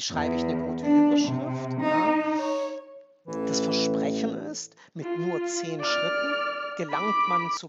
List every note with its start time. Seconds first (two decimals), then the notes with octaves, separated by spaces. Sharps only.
0.11 E2
0.82 D4
1.23 C3
1.80 D#4
2.37 C#5
3.28 A1 E3
5.03 F4
5.80 D5 F6
6.90 B5 D6